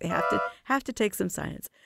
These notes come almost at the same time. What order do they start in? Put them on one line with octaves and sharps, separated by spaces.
E5 D5 B4 F5